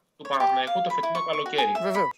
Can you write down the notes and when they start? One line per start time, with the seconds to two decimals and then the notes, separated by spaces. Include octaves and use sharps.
0.25 C#5
0.40 G4
0.67 F5
0.90 B5
1.03 E4
1.15 C#6
1.33 C#6
1.46 F#4
1.58 G#4
1.75 E5
1.95 B5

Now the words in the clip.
του Παναθηναϊκού το φετινό καλοκαίρι. Βεβαίως.